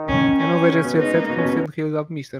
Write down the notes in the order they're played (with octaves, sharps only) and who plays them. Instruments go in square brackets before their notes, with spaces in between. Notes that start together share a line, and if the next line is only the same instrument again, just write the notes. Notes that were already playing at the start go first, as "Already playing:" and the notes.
Already playing: [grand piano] D#3 D#4
[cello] C#4
C#4
[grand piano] C#3 C#4
B2 B3
[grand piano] G#3 [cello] D#4
[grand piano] A#3
B2 B3
C#4
B2 B3